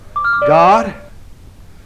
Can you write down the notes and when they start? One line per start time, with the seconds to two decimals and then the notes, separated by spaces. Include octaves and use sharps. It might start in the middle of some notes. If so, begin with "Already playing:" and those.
0.16 D6
0.24 F6
0.33 D6
0.42 D5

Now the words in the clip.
God,